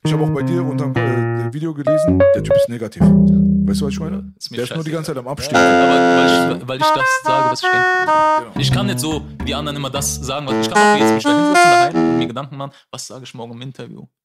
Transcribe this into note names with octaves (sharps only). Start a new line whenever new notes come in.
D#3
C3
A#2
D#5
F#2
C#5
G#1
C#5
D#2 E3 F#3 G3
F2 F5
D#4
C5
D#4
F#4
D#4
C2
B2
D2
D#2
D2
A2
G#3
A2
D4
F4
E2